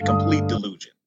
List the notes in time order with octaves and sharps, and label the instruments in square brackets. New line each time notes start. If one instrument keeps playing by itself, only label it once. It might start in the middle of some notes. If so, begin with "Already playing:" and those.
Already playing: [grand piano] G2 D3 A3 D4 F5
D#6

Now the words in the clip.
complete delusion.